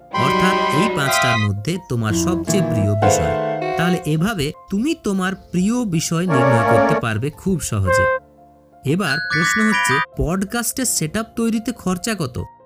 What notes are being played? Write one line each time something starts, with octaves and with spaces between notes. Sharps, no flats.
F#3 G3 D#4 G5 B5 C6
E5 F5 G5 C6 D#6 B6
F2 E4
A#2 D#3 E3 E5
D#3 A3 G#4 B4 C5 F5 F#5
F#4
A3 A#3 C#4 A#4 C#5 D5
C5
F#6 G#6
D6 F#6 G#6 A6 B6 C#7
D6 F#6 G#6 A#6 B6
B5 G#6 A#6 D7 F7 G7
D#6 G6 G#6 A#6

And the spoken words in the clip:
অর্থাৎ এই পাঁচটার মধ্যে তোমার সবচেয়ে প্রিয় বিষয়। তাহলে এভাবে তুমি তোমার প্রিয় বিষয় নির্ণয় করতে পারবে খুব সহজে। এবার প্রশ্ন হচ্ছে পডকাস্টের সেট তৈরিতে খরচা কত?